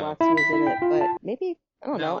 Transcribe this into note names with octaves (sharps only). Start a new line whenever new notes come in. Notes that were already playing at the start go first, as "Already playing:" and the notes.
E4
B6
E4
G5
F4
A5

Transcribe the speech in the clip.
Watts who was in it, but maybe I don't No, know.